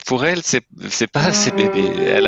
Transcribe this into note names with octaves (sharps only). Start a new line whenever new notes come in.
G#3
G3
G4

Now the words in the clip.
pour elle, c'est c'est pas ses bébés. Elle